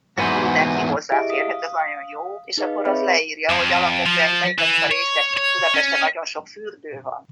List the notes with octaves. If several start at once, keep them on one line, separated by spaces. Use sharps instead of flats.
E2 G#2 F#4 B4 C5
E4 G4 G#4 D#5 E5 D7
F5 D#6
D#4 G#4 B4 D#5 F5
C4 G#4 B4 C#5 E5 B5
F2
F3
E3
C#5
C#5
C#4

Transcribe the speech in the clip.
tehát mindenki hozzáférhet, ez nagyon jó, és akkor az leírja, hogy alapvetően melyik azok a részek, Budapesten nagyon sok fürdő van.